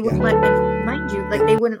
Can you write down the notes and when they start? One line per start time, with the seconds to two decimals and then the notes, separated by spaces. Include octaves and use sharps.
0.10 D2 D3 F#3
0.20 B4
0.31 A4
0.43 B4
1.40 D3 A4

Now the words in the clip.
wouldn't Yeah. let. And mind you, like It- they wouldn't